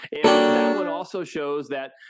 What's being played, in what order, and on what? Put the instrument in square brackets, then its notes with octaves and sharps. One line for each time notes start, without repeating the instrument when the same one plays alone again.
[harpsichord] G3 F#4 G4 [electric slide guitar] A#3 C#5 G5 [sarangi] D4 [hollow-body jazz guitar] A4